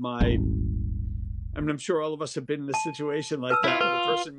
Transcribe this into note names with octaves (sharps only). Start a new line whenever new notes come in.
D#1 G#1
A5
B4 A5 E6
E4 F4
F4 B4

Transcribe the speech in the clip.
my. I mean, I'm sure all of us have been in a situation like that where the person